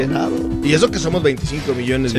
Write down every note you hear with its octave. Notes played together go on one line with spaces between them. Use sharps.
C4 E4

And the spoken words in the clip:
llenado. Y eso que somos 25 millones Sí.